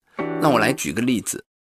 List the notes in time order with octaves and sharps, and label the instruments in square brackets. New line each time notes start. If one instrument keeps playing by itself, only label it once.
[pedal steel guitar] E3 D4 F#4 G4 C#5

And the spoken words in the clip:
让我来举个例子，